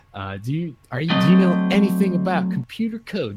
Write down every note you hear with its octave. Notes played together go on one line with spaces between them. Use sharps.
F#3 A3 C4 D#5